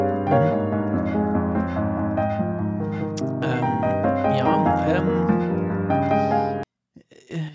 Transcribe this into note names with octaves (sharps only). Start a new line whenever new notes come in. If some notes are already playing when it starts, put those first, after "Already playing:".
Already playing: G2 G3 C4 G#4 C#5 F5
G2
G5
A#3 C#5 F5
G#2
G#2
F2
G#3
F2
C4
G#2
G#2
G#2 D#5 G5
F3
G#2
D#3
D#3
C3
D#3
G2 G5 A#5
G2 D#5 G5
C4 C#5 F5
G#3 D#5 G5
D#3 G5 A#5
F2 F5 G#5
D#3
A#3
F3
G2
G2
C#3 D#5 G5
G#3 D#5 G5
G#3 F5 G#5